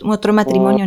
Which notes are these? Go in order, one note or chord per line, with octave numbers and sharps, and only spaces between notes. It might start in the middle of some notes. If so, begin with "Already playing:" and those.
C3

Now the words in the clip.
otro matrimonio,